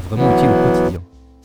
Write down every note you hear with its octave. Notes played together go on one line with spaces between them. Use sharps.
E3 F#3 B3